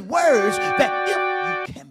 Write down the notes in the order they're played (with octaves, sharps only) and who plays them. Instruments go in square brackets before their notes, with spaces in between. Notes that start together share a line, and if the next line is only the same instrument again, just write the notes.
[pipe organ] F#4 D5 G5